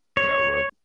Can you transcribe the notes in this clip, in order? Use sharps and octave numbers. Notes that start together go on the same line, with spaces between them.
C#5